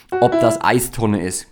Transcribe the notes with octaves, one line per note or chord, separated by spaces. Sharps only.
F#4
E4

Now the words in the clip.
ob das Eistonne ist.